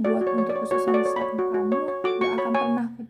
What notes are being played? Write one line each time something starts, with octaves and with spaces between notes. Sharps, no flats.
F#4 D5
F#4
C#5
C#5
D5
C#5
F#4 C#5
F#4
D5
C#5
B5
C#5
F#4
F#4
C#5
C#5
F#4 D6
F#4 C#6
C#5 B5
C#5 G#5